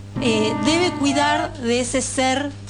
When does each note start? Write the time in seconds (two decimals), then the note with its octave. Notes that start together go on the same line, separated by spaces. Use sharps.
0.16 B2 A3 C4 D4 D#4
1.08 F5 G#5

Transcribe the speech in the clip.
eh, debe cuidar de ese ser